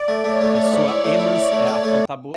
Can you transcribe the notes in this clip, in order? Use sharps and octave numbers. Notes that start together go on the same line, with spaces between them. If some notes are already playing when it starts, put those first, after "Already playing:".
Already playing: D5
A3
A3 C#5
A3
A3
G#2
E4
A3
E4
E4
A3
A4
A3